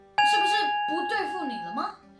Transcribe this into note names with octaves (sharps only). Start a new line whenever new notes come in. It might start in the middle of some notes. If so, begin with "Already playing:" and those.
G#5 G#6 F7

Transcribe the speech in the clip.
是不是不对付你了吗？